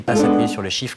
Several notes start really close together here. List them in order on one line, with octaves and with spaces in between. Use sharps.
F4 G#3 A4 D4 B3